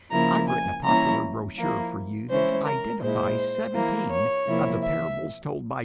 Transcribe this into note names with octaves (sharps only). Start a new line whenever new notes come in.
C#3 F3 A#3 E4 A#5
G#5
E3 G3 A#3 C#4 E4 A#5
F3 A#3 E4
E3 G#3 C#4 E4 C5
A#4
A#2 G#3 E4 C5
E3 A#3 E4
C#5
C3 F3 A#3 E4
E5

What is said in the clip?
I've written a popular brochure for you that identifies 17 of the parables told by